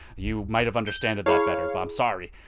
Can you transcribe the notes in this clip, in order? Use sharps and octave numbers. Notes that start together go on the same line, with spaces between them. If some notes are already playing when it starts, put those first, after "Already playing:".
G6
E4 G#4 C#5 F5 B5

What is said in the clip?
you might have understood that better, but I'm sorry.